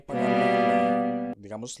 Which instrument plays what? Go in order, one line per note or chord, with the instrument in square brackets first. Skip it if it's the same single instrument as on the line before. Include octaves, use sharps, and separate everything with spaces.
[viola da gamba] B2 G3 B3 [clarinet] A#3